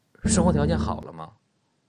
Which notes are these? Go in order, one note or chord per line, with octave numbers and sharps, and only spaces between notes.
D#2 G#2 F#3 A3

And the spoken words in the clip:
生活条件好了嘛。